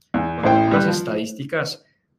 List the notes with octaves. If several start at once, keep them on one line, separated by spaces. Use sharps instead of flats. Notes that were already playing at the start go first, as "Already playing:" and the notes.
E2
A1 E4 C5 G5
G3 B4
F3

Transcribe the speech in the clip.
cuando vemos las estadísticas,